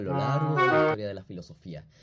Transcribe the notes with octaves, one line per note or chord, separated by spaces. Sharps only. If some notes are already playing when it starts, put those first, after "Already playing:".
C#3
F#4
D#3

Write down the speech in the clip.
lo largo de la historia de la filosofía,